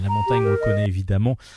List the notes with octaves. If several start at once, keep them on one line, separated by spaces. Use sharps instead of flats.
A#5
G4
A#4
D#5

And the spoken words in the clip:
La Montagne, on le connaît évidemment